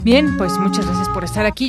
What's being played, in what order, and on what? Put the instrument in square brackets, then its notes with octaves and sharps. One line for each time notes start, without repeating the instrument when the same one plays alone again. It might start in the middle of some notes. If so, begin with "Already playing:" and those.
Already playing: [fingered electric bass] F#3
C#4
[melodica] C#5
[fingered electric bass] C#4
[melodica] G#4
[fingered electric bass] F#3
[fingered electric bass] C#4 [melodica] G#4
[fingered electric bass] A#2
[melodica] G#4
[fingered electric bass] A#2
A#2
[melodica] D#4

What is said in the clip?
Bien, pues muchas gracias por estar aquí.